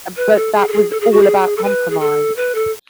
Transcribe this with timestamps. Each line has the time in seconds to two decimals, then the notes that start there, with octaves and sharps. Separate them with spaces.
0.17 B4
0.35 A4
0.54 G#4
0.68 A4
0.72 G#4
0.91 A4
1.00 G#4
1.12 F#4
1.22 G#4
1.57 A4
1.64 B4
1.90 G#4
2.00 A4
2.36 B4
2.55 A4